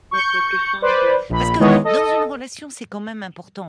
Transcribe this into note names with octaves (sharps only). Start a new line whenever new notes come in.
C#6 G6 C#7
B4 C5 D5
A#1 B5
D#3 E3 G#3 B3 C#5 D#5
A4 D#5